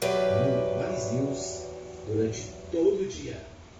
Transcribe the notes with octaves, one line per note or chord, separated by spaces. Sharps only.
E2 F#3 G4 B4 D5 E5